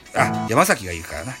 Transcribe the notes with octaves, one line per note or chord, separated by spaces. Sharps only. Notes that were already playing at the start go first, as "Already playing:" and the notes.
A2 E3 F#5